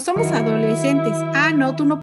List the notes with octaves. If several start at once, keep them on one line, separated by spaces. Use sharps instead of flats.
D#3 F#3 E4 D#5 C#7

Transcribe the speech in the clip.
somos adolescentes, ah, no, tú no